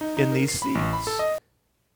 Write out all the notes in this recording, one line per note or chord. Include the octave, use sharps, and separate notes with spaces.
D#4
D#4
A#4
C7
B5
A1
B5
A4
D#5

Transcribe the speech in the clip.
in these seats,